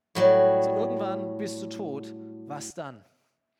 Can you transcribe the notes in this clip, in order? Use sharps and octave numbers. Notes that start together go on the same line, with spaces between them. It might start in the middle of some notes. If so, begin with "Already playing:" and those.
A2 F#3 G3